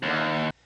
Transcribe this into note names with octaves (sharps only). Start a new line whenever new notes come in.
D#2